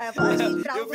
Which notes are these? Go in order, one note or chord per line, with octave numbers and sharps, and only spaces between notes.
F3 G#3 B3 D#4 F6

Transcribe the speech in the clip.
É, gente, Eu algum...